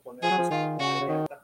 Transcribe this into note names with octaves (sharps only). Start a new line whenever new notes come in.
F3 G#4
F#3
F3
D#3 F4
C#3 F#4
C#3
D#3